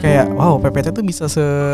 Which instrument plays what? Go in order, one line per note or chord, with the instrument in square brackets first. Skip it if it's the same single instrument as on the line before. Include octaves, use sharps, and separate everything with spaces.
[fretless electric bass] G#2 G3 [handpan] D4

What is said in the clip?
kayak wow PPT tuh bisa se